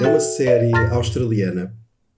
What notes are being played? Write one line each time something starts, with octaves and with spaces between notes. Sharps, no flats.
F#4 A4 E5 G5
D5 D#5
F2 G#2 F6 A6 A#6